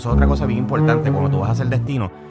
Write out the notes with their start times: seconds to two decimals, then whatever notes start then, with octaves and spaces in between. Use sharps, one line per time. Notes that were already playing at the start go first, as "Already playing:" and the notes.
0.11 C#2
0.40 G#2
0.73 D#3
1.06 C#3
1.44 A#1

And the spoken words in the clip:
Eso es otra cosa bien importante cuando tú vas a hacer destinos,